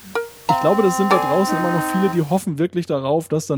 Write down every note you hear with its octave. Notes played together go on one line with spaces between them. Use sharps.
A#4
C4 E5 F5 A#5
A4 D5 G#5
D#4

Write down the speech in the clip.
ich glaube, das sind da draußen immer noch viele, die hoffen wirklich darauf, dass da